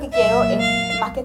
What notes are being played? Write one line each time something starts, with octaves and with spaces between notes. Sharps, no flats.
A#2 F#3 A#3 E5
F5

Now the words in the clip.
que quiero es más que